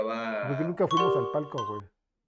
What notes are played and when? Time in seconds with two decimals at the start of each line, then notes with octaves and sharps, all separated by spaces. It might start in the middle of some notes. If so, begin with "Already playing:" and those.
Already playing: A#4 C#5 E5
0.91 C#6
0.97 G4 A#4 D5 F#5 C6
1.58 C6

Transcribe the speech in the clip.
Porque nunca gustaba, fuimos al palco, güey.